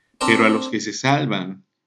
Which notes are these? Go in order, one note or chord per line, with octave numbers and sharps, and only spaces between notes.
C4 D4 A#4 C5